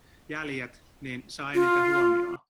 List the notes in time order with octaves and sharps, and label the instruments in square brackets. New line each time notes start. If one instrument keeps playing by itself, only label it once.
[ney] F4